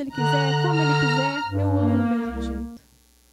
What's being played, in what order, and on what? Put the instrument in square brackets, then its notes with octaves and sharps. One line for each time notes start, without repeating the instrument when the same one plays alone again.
[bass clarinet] D3 [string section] A#5 F#6
[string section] A#5 F6
[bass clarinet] G2
[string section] A#3
[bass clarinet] C2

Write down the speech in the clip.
ele quiser, como ele quiser. Eu amo do mesmo jeito.